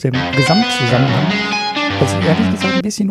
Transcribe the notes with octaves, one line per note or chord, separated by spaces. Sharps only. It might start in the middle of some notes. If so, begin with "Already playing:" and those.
F2
C5
F#5
B3
C#2
F#2
G#3
G#5
D4
G2
F#2
C4